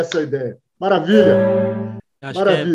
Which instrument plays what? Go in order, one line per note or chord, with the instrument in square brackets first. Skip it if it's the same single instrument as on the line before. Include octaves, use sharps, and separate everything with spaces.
[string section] A2 G3 [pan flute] C#5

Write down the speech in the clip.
essa a ideia. Maravilha. Maravilha.